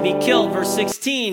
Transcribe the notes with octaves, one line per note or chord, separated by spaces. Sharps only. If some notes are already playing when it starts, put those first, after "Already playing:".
Already playing: D2 D3 G3
E2 B2 G3 E4 G4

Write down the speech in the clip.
be killed. Verse 16,